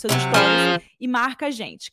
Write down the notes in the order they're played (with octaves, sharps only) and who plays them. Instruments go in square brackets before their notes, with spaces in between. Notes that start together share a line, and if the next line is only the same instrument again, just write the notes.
[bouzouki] C3 D#3 F#3
[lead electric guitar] F3 [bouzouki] C#4 G#4 A#4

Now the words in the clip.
seus stories e marca a gente.